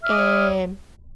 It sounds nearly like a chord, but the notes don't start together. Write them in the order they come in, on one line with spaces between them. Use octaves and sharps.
E5 F6 D6 D#6 C#5